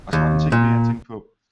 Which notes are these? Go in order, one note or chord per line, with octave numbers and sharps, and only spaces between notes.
D#2
A#2